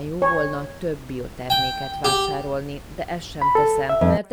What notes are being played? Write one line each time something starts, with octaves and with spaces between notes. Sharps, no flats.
C#5
G5
G4
B5
A4
E5
F2